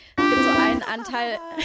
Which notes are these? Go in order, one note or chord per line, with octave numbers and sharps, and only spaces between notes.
D4 F4 G4
C4 E4
C4 E4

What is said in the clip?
es gibt so einen Anteil,